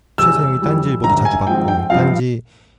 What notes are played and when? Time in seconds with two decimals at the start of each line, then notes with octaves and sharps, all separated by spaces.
0.18 E1 E2 E3 E6
0.62 F2 E3 G3
1.04 G1 G2 G3 A#5
1.25 G#5
1.47 G#1 G#2 F3 C4 G5
1.68 G5
1.90 G2 F3 C4 F5